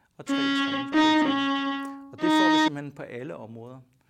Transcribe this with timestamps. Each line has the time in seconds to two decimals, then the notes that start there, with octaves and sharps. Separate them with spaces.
0.29 C#4
0.93 D#4
1.25 C#4
2.21 D#4